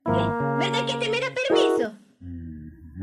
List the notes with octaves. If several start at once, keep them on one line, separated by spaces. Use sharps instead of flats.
G#1 F3 A#3 E4
C#3
E4 F#4 G#4 A#4 D#5 E5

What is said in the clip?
¿Verdad que este me da permiso?